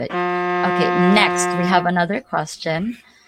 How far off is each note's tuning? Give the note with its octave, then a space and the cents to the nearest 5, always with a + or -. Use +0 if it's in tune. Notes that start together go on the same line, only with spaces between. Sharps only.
F3 +35